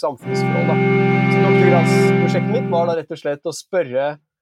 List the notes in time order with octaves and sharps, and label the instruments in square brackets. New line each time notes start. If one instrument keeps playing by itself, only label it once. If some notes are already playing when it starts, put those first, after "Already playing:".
[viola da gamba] C3 F3 G3